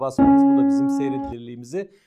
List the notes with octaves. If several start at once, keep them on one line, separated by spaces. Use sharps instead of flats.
C#4